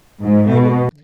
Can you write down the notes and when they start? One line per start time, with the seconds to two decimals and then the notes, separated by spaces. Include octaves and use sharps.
0.23 G#2
0.52 B2